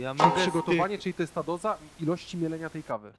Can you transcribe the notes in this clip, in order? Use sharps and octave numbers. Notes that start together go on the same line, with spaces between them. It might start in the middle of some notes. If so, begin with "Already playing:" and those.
G#3 C4 A#5